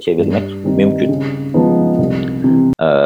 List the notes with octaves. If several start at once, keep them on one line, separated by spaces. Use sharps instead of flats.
G2
D#3 G3 C4 D#4
C#3
F3 G#3 B3 D#4
C2
C3 E3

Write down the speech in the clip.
çevirmek mümkün. Ee,